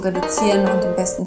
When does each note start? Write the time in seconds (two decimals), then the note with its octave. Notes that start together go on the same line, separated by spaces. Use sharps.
0.15 D4
0.23 D#4 A#4
0.36 D4 A#4
0.51 G3 C5
0.66 A3 C5
0.82 D#5
0.95 D5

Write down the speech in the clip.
reduzieren und im besten